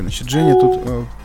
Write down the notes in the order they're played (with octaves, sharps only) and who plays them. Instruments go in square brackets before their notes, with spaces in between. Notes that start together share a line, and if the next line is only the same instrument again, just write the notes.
[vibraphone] G#5
F#5
F#4